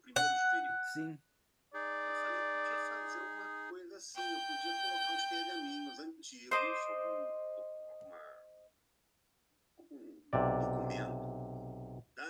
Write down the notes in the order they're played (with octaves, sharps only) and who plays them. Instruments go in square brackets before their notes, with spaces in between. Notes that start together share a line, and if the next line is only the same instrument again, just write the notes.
[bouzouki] F#5
[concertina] D#4 G#4 [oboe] D5
[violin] G5 G6
[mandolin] C5 D#5 D6
[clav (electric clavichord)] B1 C3 D5